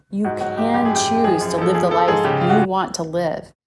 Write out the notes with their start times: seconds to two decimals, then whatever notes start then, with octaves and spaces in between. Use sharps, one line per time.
0.25 G#2 F#4
0.41 F#3 F#4
0.57 G#2 G4
0.74 F#2 G4
0.85 G#4
0.91 F#2 G4
1.07 F#2
1.24 F3 G#4
1.41 F#2
1.58 F3 A4
1.74 F3 G#4
1.91 F3 A4
2.08 G#2 G#4
2.24 C#3 G4
2.41 F4
2.49 F#4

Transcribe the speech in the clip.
You can choose to live the life you want to live.